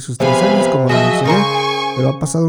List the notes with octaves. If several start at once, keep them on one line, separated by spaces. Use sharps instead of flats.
C3 F3 B3 G#4 F5 G#5 B5
F3 F#3 F#4 G#4 D#5 E5
C#3 A#4 C5 G#5 C#6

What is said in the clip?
sus tres años, como lo mencioné, pero ha pasado